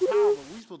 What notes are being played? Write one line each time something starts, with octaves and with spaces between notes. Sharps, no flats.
F#4
C5
G#4